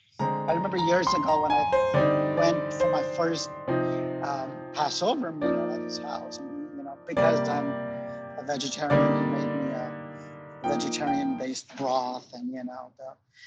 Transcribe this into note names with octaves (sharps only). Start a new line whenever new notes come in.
D3 G#3 C4 A#5
A#5
A#5
C6
A#5
G#5
C5
D3 G3 C4 D#4 D5
D5
C5
C3 F3 C4 D#4
F3 A#3 D#4 D5
C3 G3 A#3 D5
D3 G3 A#3 D#4 D5
F3 A#3 D#4 G5
G5